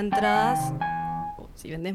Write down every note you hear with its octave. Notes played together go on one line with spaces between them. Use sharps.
G#3 G5
F#5
D#3 G5
C3
E2 G#5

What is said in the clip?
de entradas, o si vendés